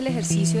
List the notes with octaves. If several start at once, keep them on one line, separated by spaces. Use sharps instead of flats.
E3
E3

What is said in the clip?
el ejercicio